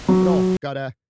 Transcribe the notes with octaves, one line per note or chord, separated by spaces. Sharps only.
F#3